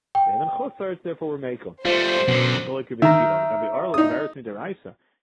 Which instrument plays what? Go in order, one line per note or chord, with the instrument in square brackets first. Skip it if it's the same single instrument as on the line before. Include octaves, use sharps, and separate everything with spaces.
[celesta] G5
[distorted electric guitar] G3 A3 [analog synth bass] F4 [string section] C5
[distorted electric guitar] F#2 D3 [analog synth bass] B2
[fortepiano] D#3 [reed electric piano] E5 A#5
[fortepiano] D#4 D#6